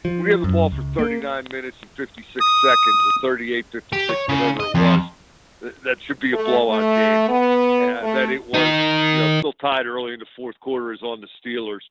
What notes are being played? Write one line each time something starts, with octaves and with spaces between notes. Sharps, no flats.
F3
F#2
C#2
A#3
D#6
G4
C#5
C#3
D#5
F2
A3
A3
B3
A3
D#3 D#4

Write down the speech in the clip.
When you have the ball for 39 minutes and 56 seconds, or 38, 56, whatever it was, that should be a blowout game. Uh, that it was, you know, still tied early in the fourth quarter is on the Steelers.